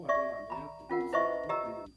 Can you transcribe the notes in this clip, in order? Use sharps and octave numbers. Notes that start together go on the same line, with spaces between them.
D5 E5 C#6
A#5 B5
C#4 F4 A#4 F#5
E4 B4 C5 D#5 E5 C#6
G4 D#5 A#5 E6